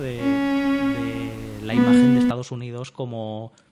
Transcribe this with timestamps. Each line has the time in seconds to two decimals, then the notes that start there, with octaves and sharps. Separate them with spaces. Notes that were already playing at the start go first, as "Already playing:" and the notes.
0.20 C#4
1.73 B3